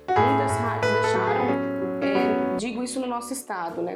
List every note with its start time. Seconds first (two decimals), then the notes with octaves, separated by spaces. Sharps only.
0.08 F#4
0.16 A2 G#4
0.49 A2
0.82 A2 B4
1.04 A4
1.15 F#3
1.27 G#4
1.40 B3
1.48 F#3 C#4
1.82 F#3
2.02 C#4
2.14 F#3 B3